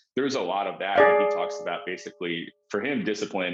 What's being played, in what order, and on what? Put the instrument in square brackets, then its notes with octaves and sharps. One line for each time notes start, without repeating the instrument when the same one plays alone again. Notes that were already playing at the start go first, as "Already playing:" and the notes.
[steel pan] G#4 D5 F5